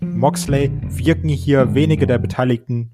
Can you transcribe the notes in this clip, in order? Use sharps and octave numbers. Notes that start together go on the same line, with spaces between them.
F3
A#1 D3
F1
G2 D3 G#3
F#2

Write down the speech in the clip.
Moxley, wirken hier wenige der Beteiligten